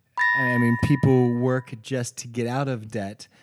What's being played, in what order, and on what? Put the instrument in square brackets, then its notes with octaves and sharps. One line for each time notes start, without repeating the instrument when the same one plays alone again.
[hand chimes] B5 A6 A#6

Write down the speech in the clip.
I mean, people work just to get out of debt.